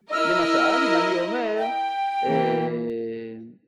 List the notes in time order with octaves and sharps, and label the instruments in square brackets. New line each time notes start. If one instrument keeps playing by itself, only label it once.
[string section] E4 A#4 D#5 [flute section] E6 F6
[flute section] G5
[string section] E3 A#3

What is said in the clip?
למשל, אם אני אומר אה,